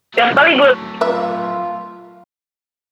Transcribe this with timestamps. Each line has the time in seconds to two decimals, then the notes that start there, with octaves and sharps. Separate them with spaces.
0.14 F#3 A3
1.01 F4 B4 E5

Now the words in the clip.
setiap kali gue